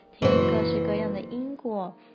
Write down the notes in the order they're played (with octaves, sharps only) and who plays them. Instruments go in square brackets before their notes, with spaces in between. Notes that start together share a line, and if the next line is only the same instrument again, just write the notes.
[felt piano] F#1 C5 [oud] E3 F#4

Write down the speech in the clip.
听各式各样的因果